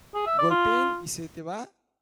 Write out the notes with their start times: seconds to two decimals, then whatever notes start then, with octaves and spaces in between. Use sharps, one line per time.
0.14 G#4
0.26 E5
0.38 D5
0.50 F4